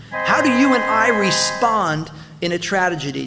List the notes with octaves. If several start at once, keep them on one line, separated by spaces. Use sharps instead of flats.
C4 C5 D#5 G#5 B5 C6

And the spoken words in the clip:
How do you and I respond in a tragedy?